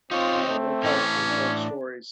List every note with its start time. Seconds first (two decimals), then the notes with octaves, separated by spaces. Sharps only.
0.11 C4 D#4 F4 C#5
0.49 A3
0.83 A2 E3 C#4
1.30 D4